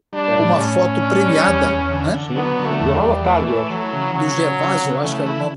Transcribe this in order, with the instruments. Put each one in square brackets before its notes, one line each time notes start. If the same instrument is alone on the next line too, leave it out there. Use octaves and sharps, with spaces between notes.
[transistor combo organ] G3 [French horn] D4
[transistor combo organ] A2
[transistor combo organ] A2 [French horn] C#4
[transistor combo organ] A2
D4
G3
E2
E2
D3
D3
[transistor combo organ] F#3 [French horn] B3
[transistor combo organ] D3
[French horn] A3
[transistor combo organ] E2
[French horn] G3
[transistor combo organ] E2
[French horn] E3 [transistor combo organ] A3
[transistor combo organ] A3
[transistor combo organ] E3 [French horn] F#3
[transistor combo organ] C#3
[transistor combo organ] C#3 [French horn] F#3
[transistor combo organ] C#3
C#3
C#3
[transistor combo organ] E3 [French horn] A3
[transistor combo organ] E4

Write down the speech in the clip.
é. uma foto premiada, né? Sim, sim, Jornal da Tarde, eu acho do Gervásio, eu acho que era o nome